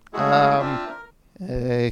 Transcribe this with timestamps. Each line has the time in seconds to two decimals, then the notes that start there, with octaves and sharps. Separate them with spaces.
0.13 G#3 A3 E4 F#4 G#4
0.58 C4 D4 F4 E5
0.87 A#4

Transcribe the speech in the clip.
אה, אה,